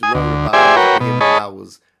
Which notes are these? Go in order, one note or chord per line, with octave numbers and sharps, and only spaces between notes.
G#5 D#6
D2
G4 G#4 C5 D5 E5 G#5
F#4 A#4 B4 C#5 G5
B2
G#4 C#5 D#5 A5 B5